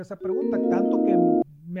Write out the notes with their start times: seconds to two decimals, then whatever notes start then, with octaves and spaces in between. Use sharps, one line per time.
0.21 F#4
0.32 A4
0.41 A#3 C4 D#4 F#4 A#4
0.53 D#5
0.63 F4 F5
0.85 D#4 D#5
1.07 F4 F5